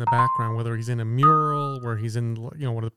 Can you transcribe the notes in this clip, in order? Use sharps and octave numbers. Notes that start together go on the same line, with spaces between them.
A#5
C6
D#6